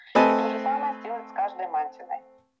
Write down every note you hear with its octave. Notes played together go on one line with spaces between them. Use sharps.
A3 C4 B4 D#5 G#5 A5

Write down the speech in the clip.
И то же самое сделать с каждой мантиной.